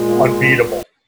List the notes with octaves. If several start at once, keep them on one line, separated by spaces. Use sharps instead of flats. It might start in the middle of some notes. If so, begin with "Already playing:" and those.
Already playing: A#2 G#3
A#3
B3
B3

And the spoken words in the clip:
unbeatable.